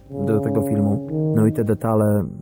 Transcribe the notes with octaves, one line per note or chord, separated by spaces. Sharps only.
C#3
D#3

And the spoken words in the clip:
do tego filmu. No i te detale